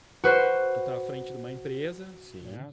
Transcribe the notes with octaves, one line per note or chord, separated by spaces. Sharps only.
F#4 B4 C5